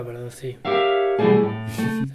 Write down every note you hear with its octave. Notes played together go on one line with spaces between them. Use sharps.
G4 A#4 C#5 E5 F5
B2 E3 F#3 G3 A3 G#4
A2
A3